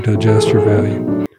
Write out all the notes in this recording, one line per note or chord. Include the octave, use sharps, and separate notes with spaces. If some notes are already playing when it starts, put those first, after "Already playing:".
Already playing: F#4
A2 E3
A4
G#4
A2 F3 G4
G#4
D#4
B2 F#3
A2 F#3 D4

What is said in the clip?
to adjust your value.